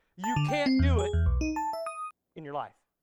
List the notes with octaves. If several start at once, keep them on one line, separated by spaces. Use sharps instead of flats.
A5
D3
G5
C4
E2
G#4
E2
B1
D#4
A5
E5
D#6